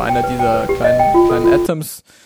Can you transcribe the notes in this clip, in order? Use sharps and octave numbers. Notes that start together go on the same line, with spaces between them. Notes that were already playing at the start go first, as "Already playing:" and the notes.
Already playing: G4
G5
B4
G5
B4
G4
D#5
G5
F4
A4
F4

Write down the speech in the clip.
einer dieser kleinen kleinen Atoms